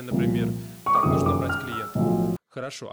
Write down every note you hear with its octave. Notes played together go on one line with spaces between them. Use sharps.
C2 A#2 F3
C#6
D6
F#1 F2 C3 D#3 D#6
D6
F6
E6
B1 A2 F3